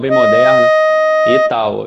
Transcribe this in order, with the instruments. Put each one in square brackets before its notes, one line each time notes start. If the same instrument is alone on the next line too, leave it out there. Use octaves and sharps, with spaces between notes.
[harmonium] D#5